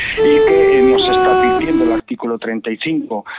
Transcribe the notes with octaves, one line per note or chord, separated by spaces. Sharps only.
A4
G4
F#4
E4